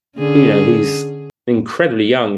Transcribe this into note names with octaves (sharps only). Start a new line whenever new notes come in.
D3 C#4 G#4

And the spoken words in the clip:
you know, he's incredibly young.